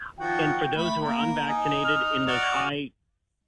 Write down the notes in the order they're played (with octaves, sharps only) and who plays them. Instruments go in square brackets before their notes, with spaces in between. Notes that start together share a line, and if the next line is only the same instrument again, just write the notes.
[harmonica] D#3 F3 F#4 [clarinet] G5
[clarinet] A3 [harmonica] B5
[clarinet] A#3 [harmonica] A#4
[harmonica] D#4 [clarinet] G#5
[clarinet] F6
[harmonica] F#4 D5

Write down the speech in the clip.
And for those who are unvaccinated in those high